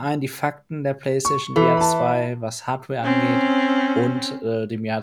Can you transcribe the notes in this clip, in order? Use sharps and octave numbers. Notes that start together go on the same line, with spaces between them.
C#6
E3 A4
A5 B5
C4 C#4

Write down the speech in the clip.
ein, die Fakten der PlayStation VR 2, was Hardware angeht und äh, dem Jahr